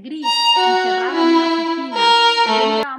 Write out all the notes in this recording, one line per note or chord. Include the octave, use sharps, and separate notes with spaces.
A#5
F#4
E4
A#4
A3